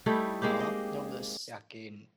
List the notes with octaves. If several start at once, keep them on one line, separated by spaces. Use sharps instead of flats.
G3 A3 D#4 E4
G#3 A#3 C4 G4
D#5